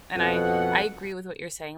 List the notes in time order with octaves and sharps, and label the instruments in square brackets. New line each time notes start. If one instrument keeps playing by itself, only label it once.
[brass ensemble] F2 B2 F#5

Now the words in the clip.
And I, I agree with what you're saying.